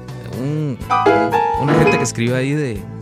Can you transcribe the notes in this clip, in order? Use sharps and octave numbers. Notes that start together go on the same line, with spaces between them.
F#5 G5 B5 D6 D#6
E4 G#4 B4 F5 G#5
A#4 G#5 A5
A#2 D3 E3 G#3 A#3 B3
C#2 A#3 G#4 D#7